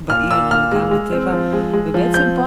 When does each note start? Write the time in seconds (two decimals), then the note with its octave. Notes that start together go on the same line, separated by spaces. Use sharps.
0.10 A#2 F6
0.31 A#2 E6
0.51 A#2 F6
0.72 G#3
0.91 G#3
1.12 C4
1.33 F3
1.53 G#3
1.73 G#3
1.94 F3
2.14 C4 G6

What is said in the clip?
בעיר, אלא גם לטבע. ובעצם פה